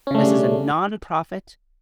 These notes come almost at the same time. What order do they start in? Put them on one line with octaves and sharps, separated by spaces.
C#4 C#3 A3 D4 G3